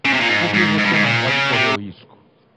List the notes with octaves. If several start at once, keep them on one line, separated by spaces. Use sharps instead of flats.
C#3
C3
A#2
G#2
G#2
G#2
G2
G#2
A#2
C#3
C3